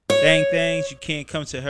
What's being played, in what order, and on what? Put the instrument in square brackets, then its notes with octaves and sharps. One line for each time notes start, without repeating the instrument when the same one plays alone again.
[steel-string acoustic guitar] C#5